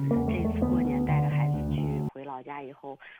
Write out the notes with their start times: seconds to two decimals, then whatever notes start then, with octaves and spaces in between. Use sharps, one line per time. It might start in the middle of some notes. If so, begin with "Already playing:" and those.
Already playing: C#3
0.11 A#3
0.16 E2
0.28 A3
0.39 E2
0.45 A3
0.62 D2 B3
0.85 D2
1.09 D3
1.32 D3
1.54 D2
1.78 D2